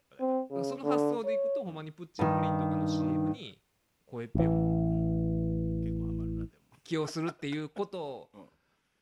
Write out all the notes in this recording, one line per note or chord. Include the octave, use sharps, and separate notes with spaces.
C4
C#3
D3
C#5
G2 D#3
A1 E3